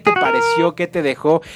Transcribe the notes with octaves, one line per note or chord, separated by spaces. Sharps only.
G#4
F#4
A#4